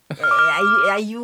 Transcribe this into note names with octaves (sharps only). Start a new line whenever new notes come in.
F6
D6
F6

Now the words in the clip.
Jeg, jeg,